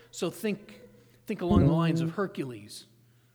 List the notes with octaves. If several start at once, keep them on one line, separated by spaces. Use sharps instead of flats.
G#3
F#2
C#3
E3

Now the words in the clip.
So think, think along the lines of Hercules.